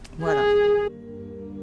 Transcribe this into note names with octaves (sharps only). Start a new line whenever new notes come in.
G#4